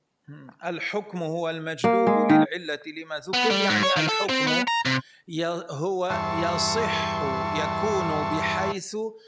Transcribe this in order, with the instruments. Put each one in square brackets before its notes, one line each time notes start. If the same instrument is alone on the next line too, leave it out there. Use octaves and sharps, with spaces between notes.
[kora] A#3
G#3
D#3
[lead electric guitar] B3
G3
G#2
C#5
D#3
A4
C4
B3
A#5
C3
[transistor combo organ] E2 G2 E5 A5 C6 C#6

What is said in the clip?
الحكم هو المجلوب للعلة لما ذكر يعني الحكم هو يصح يكون بحيث